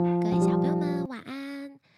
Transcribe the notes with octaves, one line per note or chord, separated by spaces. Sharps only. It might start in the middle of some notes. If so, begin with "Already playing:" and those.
Already playing: F3
F3
G3